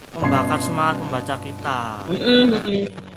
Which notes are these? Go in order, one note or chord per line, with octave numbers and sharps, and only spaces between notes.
G1 B2 C#4 C6 G#6 C7